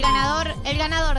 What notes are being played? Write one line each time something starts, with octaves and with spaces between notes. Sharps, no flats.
C6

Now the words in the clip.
ganador, el ganador